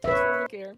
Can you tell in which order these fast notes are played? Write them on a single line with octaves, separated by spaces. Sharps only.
E5 B4 C#5